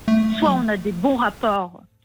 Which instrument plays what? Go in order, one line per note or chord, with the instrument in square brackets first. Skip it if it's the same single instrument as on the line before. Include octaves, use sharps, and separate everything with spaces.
[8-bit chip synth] A3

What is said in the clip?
soit mm. on a des bons rapports